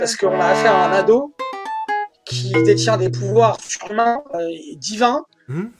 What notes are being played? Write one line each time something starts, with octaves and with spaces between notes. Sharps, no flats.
D3 A3
C5
G4
A5
G#4
B2
E4 A#4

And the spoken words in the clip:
parce qu'on a affaire à un ado qui détient des pouvoirs surhumains, euh, divins, Mhm.